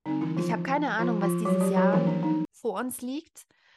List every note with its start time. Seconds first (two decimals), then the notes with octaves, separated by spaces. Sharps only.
0.06 D3 G3 C4 D#4
0.21 E3 E4
0.37 F3 F4
0.99 F3 F4
1.22 F3 F4
1.45 F#3 F#4
1.61 G3 G4
1.77 F#3 F#4
1.92 E3 F3 A#3 C#4 E4
2.07 D4
2.23 D#4